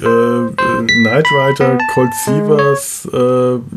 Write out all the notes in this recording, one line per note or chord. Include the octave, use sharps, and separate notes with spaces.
C5
C5
B6
B5
B3
A5
G#3
C#5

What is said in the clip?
Äh, äh, Knight Rider, Colt Sievers, äh,